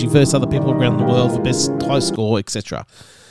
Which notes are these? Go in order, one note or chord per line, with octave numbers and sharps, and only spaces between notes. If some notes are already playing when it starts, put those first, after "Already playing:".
Already playing: A2 D#3 G#4
G3
F#2
F#2
D#3 D5
G3 D#5
G#2
A#3 G4
E3 F4
G#3
C#3
C#4
E3 F4
G3